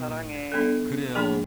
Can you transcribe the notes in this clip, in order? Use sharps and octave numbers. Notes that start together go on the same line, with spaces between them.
G3 B3 D4 A4
F3 A#3 D4 G#4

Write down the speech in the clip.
사랑해. 그래요.